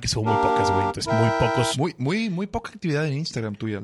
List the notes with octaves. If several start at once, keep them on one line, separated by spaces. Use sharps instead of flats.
A#3 D4 G4 A#4
E4 A#4 E5 G5